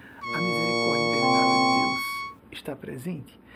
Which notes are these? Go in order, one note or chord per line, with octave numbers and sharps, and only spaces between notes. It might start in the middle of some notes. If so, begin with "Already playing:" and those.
A#2 C#6
C4